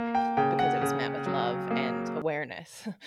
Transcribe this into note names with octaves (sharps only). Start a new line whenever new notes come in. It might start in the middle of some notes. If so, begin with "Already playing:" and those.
Already playing: A#3
G5
C#3 G5
F#5
C#3
F#3
A#3